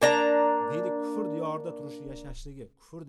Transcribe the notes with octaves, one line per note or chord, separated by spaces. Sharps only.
A#3 D4 A#5